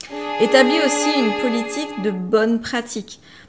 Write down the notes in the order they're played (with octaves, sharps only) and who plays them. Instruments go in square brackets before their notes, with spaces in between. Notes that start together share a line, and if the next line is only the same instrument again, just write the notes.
[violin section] D4 G#4